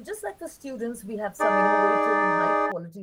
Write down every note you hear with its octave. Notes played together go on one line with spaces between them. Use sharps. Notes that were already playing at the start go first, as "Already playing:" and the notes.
D#4 G#4 D5